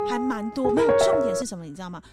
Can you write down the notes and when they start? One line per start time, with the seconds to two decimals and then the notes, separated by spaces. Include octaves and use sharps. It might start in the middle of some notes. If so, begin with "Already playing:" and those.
Already playing: G#4
0.64 G#4
0.77 A#4
0.89 C#5
1.01 E5
1.13 E5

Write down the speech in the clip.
还蛮多。没有重点是什么，你知道吗？